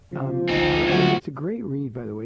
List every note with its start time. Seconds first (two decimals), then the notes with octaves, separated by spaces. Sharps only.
0.12 C#3 F3
0.49 A1 D2 C4 D#4
0.88 D2 D3 F#3 F#4